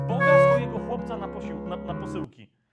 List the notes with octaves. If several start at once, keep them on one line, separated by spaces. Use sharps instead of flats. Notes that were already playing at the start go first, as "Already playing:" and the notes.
Already playing: C#2 C#3
F3
C#5
C#2
B3
G#3
G#3
C#4
G#3
C#4
D#2